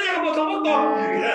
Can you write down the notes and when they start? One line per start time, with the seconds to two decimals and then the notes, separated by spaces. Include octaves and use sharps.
0.15 D#4
0.67 A3 C#4 G#5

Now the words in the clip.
yang potong-potong.